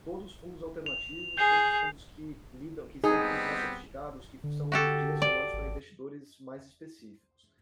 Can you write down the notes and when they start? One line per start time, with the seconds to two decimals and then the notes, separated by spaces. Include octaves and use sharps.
0.86 F7
1.37 G#4 G6 C7 F7
3.04 G3 B3 C4 D#4 G#4
4.44 D3
4.72 F#4 G4 A4
5.22 D5
5.53 G#1